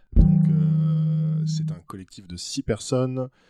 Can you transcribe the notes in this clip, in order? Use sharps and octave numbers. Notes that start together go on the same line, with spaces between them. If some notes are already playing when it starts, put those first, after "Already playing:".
D#3 F#3